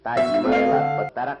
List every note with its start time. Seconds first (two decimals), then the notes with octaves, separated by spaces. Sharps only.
0.16 B2 E5
0.34 E5
0.44 A3 C4
0.52 F5
0.71 D3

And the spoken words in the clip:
taji malela betara